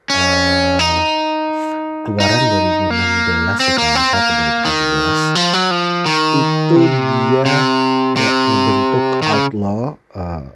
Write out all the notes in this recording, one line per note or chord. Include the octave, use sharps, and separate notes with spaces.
C#4
D#4
D#4
A#3
C4
A#3
C4
A#3
D#3
F3
F#3
F3
D#3
C3
C3
C3
D#3
C#3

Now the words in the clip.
uh, keluaran 2016 ya kalau nggak salah 2017 itu dia kayak ngebentuk outlaw uh,